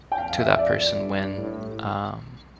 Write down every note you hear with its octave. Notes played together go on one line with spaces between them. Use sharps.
G5
F2 F5
E5
D5
G2
A2